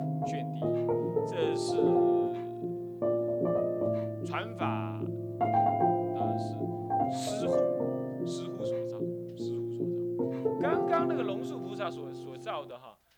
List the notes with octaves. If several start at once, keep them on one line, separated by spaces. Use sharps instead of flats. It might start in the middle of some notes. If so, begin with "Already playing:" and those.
Already playing: C3 D#3 F5
D#3 F5
A#2 D#5
A#4
F3
A4
A#2 G4
F4
A4
F3 G4
F4
A#2
F3
A#2 D5
D5
F3 D5
D#5
A2 D5
F3
A2
F3
A2 F5
G5
F5
F3 G5
A2 F5
F3
G5
C3 F5
D#5
F3
C5
D5
C3 A#4
F3
A#2 C5
F3
A#2
F3
C3 A#4
A4
F3 F4
G4
C3 F4